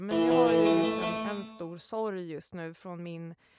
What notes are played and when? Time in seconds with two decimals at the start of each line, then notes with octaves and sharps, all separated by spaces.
0.11 E3
0.30 E3
0.47 E3
0.65 A3
0.83 A3
1.02 A3